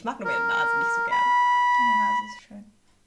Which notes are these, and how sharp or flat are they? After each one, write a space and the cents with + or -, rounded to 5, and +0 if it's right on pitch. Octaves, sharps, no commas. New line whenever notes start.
A#4 +0
B5 -15